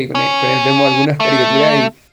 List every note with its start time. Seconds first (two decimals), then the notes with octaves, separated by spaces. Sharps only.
0.15 C#4
1.20 A3